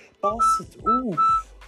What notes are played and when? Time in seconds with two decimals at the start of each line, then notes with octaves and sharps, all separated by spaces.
0.24 D6
0.40 E6
0.86 E6
1.18 E6